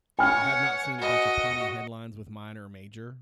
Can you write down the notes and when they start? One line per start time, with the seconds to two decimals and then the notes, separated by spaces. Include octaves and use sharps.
0.19 C#5 F#5 G#5 F6
0.99 F#4 D#5